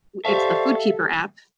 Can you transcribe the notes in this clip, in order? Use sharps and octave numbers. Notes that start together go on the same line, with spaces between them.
G4 A4 C5 D5 E5 F5 A5 C#6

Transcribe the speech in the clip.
it's the Foodkeeper app